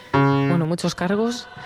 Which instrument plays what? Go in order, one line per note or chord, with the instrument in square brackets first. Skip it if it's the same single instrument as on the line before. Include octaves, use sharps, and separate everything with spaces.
[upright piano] C#3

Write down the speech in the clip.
bueno, muchos cargos.